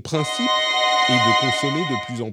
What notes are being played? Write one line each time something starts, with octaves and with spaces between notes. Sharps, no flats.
D#5 F#5 C6 A#6